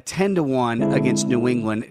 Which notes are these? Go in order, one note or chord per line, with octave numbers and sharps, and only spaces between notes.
D3 G#3 C4 D4 E4 A4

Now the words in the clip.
10 to 1 against New England.